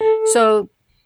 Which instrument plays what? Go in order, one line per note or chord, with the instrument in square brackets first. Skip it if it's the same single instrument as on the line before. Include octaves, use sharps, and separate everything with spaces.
[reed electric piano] A4